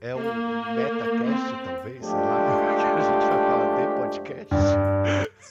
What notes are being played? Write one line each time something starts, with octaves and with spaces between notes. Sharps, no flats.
A#3
C4
F3 G#3 A3 D4 G4
G2